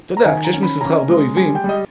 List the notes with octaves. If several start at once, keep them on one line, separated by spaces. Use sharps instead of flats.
A#5
D#3 G#5
A#5
C#4
B5
C#4 A#5
G#3
G3 G#5
G5
G3 D#5